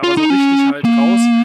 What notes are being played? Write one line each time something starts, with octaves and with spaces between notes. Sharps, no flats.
F4
D#4
C#4
A#3